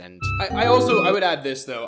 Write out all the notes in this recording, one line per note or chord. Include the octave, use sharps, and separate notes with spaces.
C#2 G2 C3 E6
E1 G#3 C4 A#4 F#5 G5
G#2 B3 C#4 E4 G4 B4
E3 F#3 C4 D#6